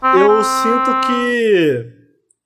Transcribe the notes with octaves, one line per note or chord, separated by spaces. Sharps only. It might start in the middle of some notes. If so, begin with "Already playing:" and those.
C4
C#4
C4